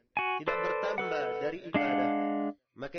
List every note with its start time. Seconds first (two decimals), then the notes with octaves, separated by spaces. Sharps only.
0.17 F#4 G#5
0.48 A4 B4 C5 D5
0.98 A4 B4 F#5
1.74 G#3 D4 F5 F#5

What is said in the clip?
Tidak bertambah dari ibadah. Maka